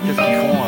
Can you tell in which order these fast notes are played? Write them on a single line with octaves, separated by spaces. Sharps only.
D#5 G4 D5 A#3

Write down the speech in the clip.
Qu'est-ce qu'ils font